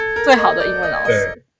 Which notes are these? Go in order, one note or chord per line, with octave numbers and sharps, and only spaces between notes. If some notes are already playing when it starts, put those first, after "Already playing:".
Already playing: A4 G#6
A#4
D#5
D5 G6
D#5
G#6
D#5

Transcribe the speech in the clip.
最好的英文老师。对，